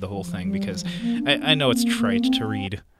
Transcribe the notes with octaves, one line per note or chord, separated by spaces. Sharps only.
F3
G3
F3
F3
A#3
D4
C4
A#3
A#3
C4